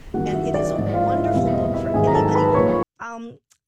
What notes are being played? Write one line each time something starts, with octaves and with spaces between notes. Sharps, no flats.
F#2 D#3 G3 F#4 F#5
E4 E5
D5
G#2 F3 D#5
F4 F5
E4 E5
F5
E2 B2 G3 E4 E5
D#5
E4 E5
G#2 D#3 F#3 G#4 G#5
A#5
A4 A5
B4 B5
A#2 F3 C#5 C#6